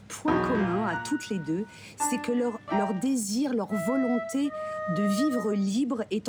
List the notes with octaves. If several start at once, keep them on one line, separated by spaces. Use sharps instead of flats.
B1 E2 F#3 B3 D#4 D#5
A#2 F4
A#5 F#6
D4 A5
D5 E5 G5 A#5
E5
D#5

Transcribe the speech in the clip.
point commun à toutes les deux, c'est que leur, leur désir, leur volonté de vivre libre est